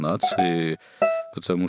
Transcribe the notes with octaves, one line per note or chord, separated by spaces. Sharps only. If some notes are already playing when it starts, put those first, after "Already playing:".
F#5
E5
F#5
E5